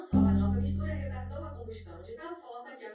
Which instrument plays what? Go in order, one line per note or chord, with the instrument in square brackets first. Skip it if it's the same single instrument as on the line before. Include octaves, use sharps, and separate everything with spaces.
[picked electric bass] F1 G3 C4